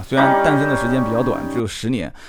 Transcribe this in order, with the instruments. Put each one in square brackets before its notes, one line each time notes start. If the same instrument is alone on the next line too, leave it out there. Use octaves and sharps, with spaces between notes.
[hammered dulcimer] G3 C#4 D#4 D5